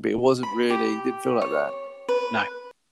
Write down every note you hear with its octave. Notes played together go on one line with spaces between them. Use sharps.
B5
G4
C#5
B4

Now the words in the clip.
But it wasn't really, didn't feel like that. No.